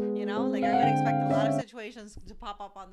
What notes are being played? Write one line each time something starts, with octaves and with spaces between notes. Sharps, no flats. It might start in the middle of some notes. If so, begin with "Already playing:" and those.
Already playing: G#3 B3
C4
F5
F#5
D3 G5
F5
C#4 E5